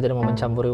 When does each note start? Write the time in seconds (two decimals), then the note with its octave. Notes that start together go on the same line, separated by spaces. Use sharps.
0.23 A2 A3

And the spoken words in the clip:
tidak mau mencampuri